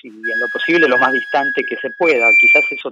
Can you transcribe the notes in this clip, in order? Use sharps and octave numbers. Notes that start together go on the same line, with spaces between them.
G#6
D7